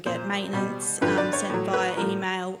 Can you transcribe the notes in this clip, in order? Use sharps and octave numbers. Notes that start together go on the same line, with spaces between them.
A#2 F3 C5
B2 G3
G2 D3 F3 B4
D5
C#5
A2 F#3
B4
A2 F3 A#4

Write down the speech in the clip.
get maintenance um, sent via email,